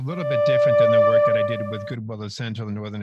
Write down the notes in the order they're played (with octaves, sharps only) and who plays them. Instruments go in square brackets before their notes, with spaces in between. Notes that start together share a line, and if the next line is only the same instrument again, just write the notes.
[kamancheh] D5